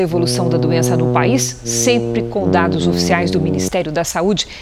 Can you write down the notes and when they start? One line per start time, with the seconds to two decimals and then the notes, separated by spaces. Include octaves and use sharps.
0.11 B2
1.63 A#2
2.40 F#2
2.78 F2
3.16 F#2